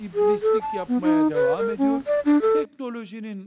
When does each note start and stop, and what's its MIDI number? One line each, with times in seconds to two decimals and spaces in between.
0.15 0.31 68
0.42 0.57 69
0.61 0.82 81
0.88 0.98 59
1.02 1.28 63
1.34 1.53 71
1.58 1.73 70
1.78 1.96 61
2.07 2.20 74
2.25 2.40 62
2.42 2.59 69